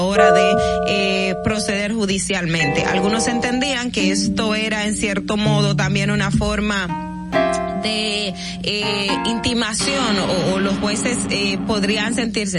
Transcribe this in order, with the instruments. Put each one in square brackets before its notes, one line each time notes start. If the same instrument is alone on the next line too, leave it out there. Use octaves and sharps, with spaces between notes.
[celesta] A4 D#5 F5 D6 F#6
[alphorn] D#3 [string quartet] G3 B3 G4 [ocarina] G5 [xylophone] B6 E7
[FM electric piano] G3 D4
[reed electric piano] D3
[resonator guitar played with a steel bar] D#4
C4 C#4 F4 G4 E5
C3 G#4 A4
A#3 C#4 F4 A5
[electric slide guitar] G3 G#3 C#4 G4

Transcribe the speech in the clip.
hora de eh, proceder judicialmente. Algunos entendían que esto era en cierto modo también una forma de eh, intimación o, o los jueces eh, podrían sentirse